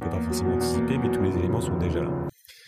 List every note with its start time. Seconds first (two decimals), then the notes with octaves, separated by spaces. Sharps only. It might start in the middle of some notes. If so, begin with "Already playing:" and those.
0.01 E2
0.16 A#3
0.30 F#3
0.45 B2
0.60 E2
0.74 A#3
0.89 F#3
1.04 B2
1.19 F1
1.34 F3
1.49 C#3
1.64 D#2
1.79 F1
1.94 F3
2.08 C#3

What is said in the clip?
peut pas forcément anticiper, mais tous les éléments sont déjà là.